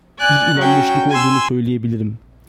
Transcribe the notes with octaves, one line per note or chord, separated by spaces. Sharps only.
D5 G#5 F#6
F#3 C#4 G5
G#5 C6 E6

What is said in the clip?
bir inanmışlık olduğunu söyleyebilirim.